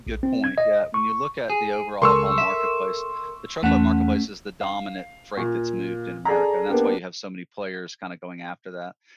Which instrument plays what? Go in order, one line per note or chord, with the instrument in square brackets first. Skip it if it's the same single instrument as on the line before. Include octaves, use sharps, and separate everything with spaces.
[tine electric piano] A#1
C4
G#6
D#5
C#6
[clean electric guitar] G#4
[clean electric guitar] C#2 G#3 [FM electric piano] A4 A#4 [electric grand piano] C6 C#6 E6
[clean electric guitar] E5
[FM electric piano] E2 F#5 [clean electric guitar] A3 C#4
[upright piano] F5
A#2
G#4 A4 D5 A#5
A#3 B3 D4 G4